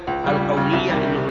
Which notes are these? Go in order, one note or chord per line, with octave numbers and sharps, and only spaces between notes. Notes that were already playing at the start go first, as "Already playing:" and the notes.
C#2
C#3 G3
C#2
C#3 G3
C2
C3 D#3 G3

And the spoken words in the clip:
القولية أنه